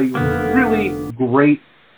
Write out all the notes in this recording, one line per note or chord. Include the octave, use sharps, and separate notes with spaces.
F1 D3 A#3 B3